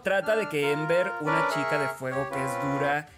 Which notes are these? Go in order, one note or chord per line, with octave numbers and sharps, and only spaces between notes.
D4 F6
F4 A#4
C#4 D4 A#4 B4 D5
G#4 A#4 E5 C#6
G4 C#5
C4 C#4 F4 B4